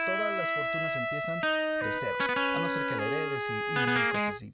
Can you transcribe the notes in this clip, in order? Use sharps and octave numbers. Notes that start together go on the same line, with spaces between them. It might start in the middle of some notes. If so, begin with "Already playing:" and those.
Already playing: E4 E5
D#4 D#5
B4
C#4
B3
C#4
G#4
B3
B3
A#3
G#3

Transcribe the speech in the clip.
todas las fortunas empiezan de ceros, a no ser que la heredes y, y mil cosas así.